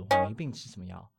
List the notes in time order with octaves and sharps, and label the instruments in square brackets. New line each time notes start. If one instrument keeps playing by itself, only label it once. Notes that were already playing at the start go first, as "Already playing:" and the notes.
[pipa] D#3 C#4